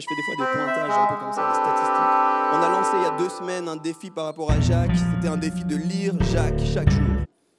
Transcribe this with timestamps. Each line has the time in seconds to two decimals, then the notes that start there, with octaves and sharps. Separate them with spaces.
0.08 B5
0.40 C4
0.67 E5
0.88 G#3
1.37 C4 D4 G4 A4 B4
4.49 A#1 E2
4.85 F3 F#3
6.20 D1
6.86 C#2 G2 D3